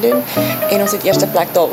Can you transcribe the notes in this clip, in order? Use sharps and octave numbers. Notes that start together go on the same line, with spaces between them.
D5
B2 G#3 B3 D4 D#5
E5
D#5
E5
D#5
D3 F#3 A3 D4 E5